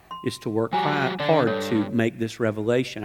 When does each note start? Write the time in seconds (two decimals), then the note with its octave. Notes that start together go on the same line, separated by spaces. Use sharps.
0.11 C6
0.73 F#3 F#4 G4 G#5 A#5
1.20 D3 D4 D5
1.47 G2 A4 C#5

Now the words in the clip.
is to work hard to make this revelation.